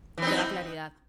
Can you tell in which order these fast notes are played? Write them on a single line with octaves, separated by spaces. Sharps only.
E3 C4 D#4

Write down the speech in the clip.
te da claridad.